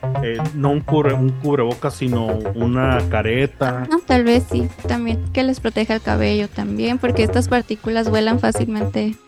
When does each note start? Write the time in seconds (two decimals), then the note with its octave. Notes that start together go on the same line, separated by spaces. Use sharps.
0.03 C3
0.15 C#3
0.39 D#3
0.64 D3
0.88 C#3
1.04 B2
1.13 C3
2.12 G2
2.29 F#2
2.45 G2
2.61 F#2
2.83 E2
2.95 F2
4.10 E2
4.34 F2
4.51 F#2
4.59 F2
4.84 F2
5.09 F2
6.08 F2
7.07 G2
7.15 F#2
7.21 F2
7.29 F#2
8.06 G2
8.31 G2
8.55 G#2
8.81 G2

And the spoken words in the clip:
Eh, no un, cubre, un cubrebocas, sino una careta. tal vez sí, también que les proteja el cabello también, porque estas partículas vuelan fácilmente